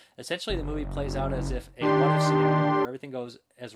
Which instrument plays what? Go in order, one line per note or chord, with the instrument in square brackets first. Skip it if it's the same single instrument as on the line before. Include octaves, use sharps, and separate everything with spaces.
[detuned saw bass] F#1
[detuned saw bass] D#3 [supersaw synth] D4 G4 C6